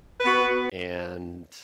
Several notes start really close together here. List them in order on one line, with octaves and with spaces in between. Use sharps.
B4 B3 F#4